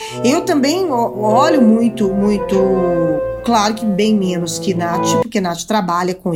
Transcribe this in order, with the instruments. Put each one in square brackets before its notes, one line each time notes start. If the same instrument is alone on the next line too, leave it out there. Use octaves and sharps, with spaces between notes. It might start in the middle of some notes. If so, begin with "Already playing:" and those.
Already playing: [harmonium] A4
B2
B2
B2
B2
B2
F3 C5
C3
C3
F3 C5
B4
F3
B4
C3
C5
F3 C5
A2
A2
F3
F3
A2
E3
A2
A2
E3 B4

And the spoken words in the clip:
Eu também olho muito, muito, claro que bem menos que Nath, porque Nath trabalha com